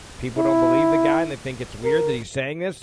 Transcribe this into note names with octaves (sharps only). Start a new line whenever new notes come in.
E4
A#4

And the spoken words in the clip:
people don't believe the guy and they think it's weird that he's saying this.